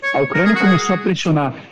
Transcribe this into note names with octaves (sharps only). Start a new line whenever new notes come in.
C#5
A#4
G#4
F#4
G#4